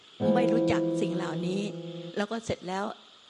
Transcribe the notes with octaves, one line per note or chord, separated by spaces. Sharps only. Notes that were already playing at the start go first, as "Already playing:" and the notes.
E3 F3 G#3 B3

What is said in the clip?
ไม่รู้จักสิ่งเหล่านี้แล้วก็เสร็จแล้ว